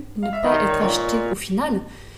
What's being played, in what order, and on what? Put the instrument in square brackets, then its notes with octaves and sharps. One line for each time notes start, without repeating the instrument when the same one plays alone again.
[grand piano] F5
E5
[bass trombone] D#3 [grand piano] D#5
[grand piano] D5
C#5
[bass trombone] A#2 [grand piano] C#5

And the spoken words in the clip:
ne pas être achetés au final?